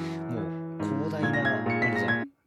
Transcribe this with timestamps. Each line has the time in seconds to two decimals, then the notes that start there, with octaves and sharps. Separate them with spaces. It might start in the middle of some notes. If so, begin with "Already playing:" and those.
Already playing: F#2 E3
0.37 E3
0.80 G#2
1.22 A#2 G#6
1.33 A#6
1.45 G#6
1.66 A#2 C#7
1.82 B6
1.96 A#6
2.08 A#2 G#6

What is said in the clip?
もう、広大な、あれじゃん。